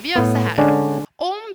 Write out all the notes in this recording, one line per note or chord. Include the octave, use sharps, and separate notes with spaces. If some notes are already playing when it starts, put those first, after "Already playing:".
A2 B3
D3 G#3 C#4 D4